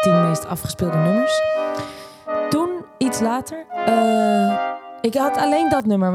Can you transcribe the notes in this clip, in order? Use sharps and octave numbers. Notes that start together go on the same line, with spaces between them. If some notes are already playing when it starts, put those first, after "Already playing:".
Already playing: D#5
G#3 B3 D#4 G4
G3 B3 F4 D#5
B3 D4 G4
G#3 B3 D4 D#5
G#3 B3 D4
G#3 C4 F4 F5
C4 D#4 G4
B3 D4 G4 G5